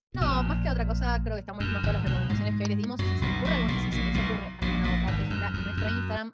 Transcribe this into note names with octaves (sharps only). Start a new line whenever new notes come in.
B2
A#1 A#2
F#2
G#1 G#2
B1 B2
G#2 G#3
F#2 F#3
B1 B2
A#1 A#2
B1 B2
A#1 A#2
B1 B2
A#1 A#2
A#1 A#2
G#1 G#2
F#2
F2
F#2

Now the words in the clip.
No, más que otra cosa, creo que están buenísimas todas las recomendaciones que hoy les dimos. Y si se les ocurre, si se les ocurre alguna otra, déjenla en nuestro Instagram,